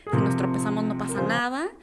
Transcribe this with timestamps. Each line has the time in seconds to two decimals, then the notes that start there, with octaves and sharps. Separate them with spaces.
0.07 G#4
0.12 C3 F3 C4 A#4
1.09 A#4
1.18 C#3 F3 C5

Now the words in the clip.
Si nos tropezamos no pasa nada.